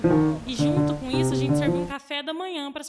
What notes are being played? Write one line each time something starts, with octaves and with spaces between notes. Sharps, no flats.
F3
D#3
D3
D3
C3
C3
D3
F3